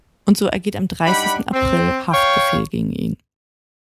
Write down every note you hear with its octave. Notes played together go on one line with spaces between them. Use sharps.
G3 D4 D#4 F#5 B5
C4
C#5 F5 G5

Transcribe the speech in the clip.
und so ergeht am 30. April Haftbefehl gegen ihn.